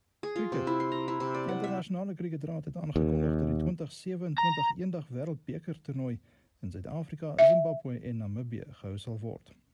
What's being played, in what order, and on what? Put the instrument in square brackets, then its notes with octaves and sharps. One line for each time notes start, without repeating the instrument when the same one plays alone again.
[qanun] G#4
F4
C3
E4
C6
A#5
E4
C3
D5
F#5
E5
[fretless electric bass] D#2
[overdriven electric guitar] A#5
[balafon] E5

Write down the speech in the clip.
Cricket. Die internasionale cricketraad het aangekondig dat die 2027 eendag wêreldbeker toernooi in Suid-Afrika, Zimbabwe en Namibië gehou sal word.